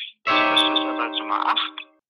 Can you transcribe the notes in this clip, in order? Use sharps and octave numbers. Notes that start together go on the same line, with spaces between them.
D#4 G4 C5 C#5 E5